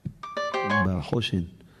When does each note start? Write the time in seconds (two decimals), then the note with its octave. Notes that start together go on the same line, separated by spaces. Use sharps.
0.23 D6
0.37 D5
0.54 G4 C5
0.69 C#5 F#5 G#5 C6